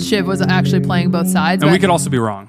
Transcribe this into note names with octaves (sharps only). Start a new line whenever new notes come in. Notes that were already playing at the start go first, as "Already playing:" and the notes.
Already playing: F2
C#3
F#2
C#3
F#2
F#3
F#2
C#3
F#2